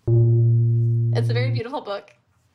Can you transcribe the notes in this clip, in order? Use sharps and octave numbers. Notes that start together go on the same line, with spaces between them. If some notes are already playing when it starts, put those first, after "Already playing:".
A#2